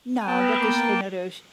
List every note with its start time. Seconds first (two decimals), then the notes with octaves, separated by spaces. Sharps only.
0.21 G#5
0.27 B3 G5 A5
0.60 A#3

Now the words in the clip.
Nou, dat is genereus.